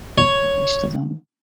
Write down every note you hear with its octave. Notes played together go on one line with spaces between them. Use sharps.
C#5